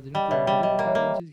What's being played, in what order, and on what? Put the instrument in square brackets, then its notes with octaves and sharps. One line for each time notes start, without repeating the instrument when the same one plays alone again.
[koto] G3 [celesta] D#5 G5
[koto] B2 [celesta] C#5 E5
[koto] G3 [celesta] D#5 G5
[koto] G3 [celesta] D#5 G5
[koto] A#3
[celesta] C#5 E5
[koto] A#3